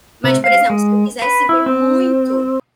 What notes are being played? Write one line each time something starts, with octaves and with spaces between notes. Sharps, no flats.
C3
F5
G#3
B4
E4
C4